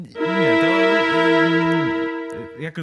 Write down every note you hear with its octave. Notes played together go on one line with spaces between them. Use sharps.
E4 A#4 E5